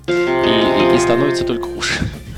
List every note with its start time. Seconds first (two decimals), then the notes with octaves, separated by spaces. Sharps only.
0.08 F3 F5
0.27 C3
0.43 G#3 D#5
0.62 C3
0.79 F3 D#5
0.97 C3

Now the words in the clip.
и, и, становится только хуже,